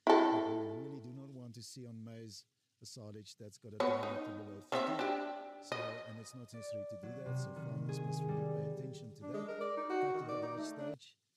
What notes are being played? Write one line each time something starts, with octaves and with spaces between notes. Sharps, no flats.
E4 A4
B3 C#5
D#4
D#3 C4 E5
D4 G4
D#5
D5
F#3
C3
D#3
G#4
G3
D4
G#3
A#4
D5
D#4
F#4
D#3
D5
D#4
A3
D4